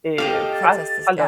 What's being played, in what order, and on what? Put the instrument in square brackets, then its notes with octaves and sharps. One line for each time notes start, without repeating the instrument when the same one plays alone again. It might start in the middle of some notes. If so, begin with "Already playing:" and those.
[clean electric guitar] G4 F5 [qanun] A4 [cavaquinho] D#5 G5 D6
[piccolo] A6